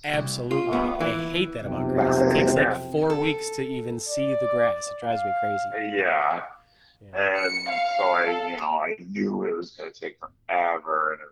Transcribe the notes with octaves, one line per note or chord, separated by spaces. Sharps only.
C2
F4
B3
E3
B1 F2 C3
A4
D5
F5
C#7
F5
A4